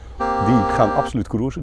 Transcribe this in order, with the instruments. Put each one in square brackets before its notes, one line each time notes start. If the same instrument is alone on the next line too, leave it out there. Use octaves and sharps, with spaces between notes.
[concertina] A#3 C4 G4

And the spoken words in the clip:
die gaan absoluut cruisen.